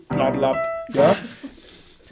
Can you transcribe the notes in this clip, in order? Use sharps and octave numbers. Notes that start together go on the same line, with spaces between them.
C2 B2 G3
E5
A#2 F#3 A3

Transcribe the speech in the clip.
bla bla, ja.